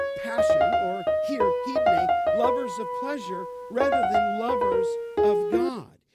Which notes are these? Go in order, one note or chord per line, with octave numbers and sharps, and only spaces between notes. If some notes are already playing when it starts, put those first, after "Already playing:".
Already playing: C#5
D#5
D#5
F5
F5
D#5
B4
D#5
F5
F#5
F5
D#5
B4
C#5
F5
F#5
F5
B4
B4
A#4
G#4
F4